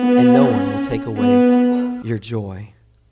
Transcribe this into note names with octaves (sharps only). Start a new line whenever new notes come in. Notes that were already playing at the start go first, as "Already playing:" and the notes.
Already playing: B3
C#4
B3